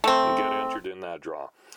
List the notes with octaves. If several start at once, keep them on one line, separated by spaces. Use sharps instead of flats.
A3 C4